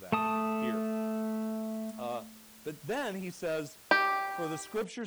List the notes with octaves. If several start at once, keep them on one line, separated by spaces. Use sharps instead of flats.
A3 A5 D#6
G4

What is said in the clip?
that here. Uh, but then he says, for the scripture